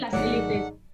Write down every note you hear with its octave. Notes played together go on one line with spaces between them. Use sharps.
G#1 F#3 A3 D#4 G#4 D5 F#5